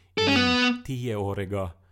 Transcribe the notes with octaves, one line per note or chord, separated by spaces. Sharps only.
A4
C#4
B3